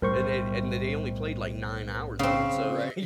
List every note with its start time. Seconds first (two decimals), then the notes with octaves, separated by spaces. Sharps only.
0.02 B1 A2 G3 A3 A#4 C5 C#6
2.19 C#3 C4